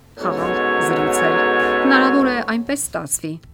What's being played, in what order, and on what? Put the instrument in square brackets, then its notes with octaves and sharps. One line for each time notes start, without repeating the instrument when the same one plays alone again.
[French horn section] G#2 B2 F#3 C#4 A4 C#5